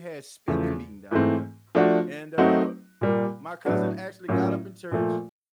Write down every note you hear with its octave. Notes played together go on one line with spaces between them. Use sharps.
E2 C#3 F3 A3
G#2 E3 A3 C4
F3 A3 D4 F#4
F#3 A3 C4 D#4 F#4
A#2 G3 A#3
A2 F#3 B3 D4 F#4
A2 F#3 A#3 C#4 F4
A#2 F3 A3